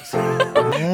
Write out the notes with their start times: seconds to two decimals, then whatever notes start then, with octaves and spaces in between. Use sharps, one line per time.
0.13 C3 F3 A3
0.56 B2 A4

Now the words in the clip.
結